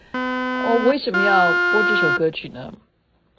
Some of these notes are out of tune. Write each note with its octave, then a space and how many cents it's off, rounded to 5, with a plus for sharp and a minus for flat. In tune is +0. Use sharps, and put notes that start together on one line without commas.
B3 +45
F4 +20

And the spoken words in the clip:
我为什么要播这首歌曲呢？